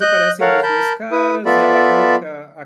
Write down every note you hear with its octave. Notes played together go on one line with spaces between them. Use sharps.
D#5 F#6 G6
A4 A#4 C#5 F5 F#5
A#4 A5 B5 G6
E4 B4 D#6
B3 F4 A4 D5 E5 B5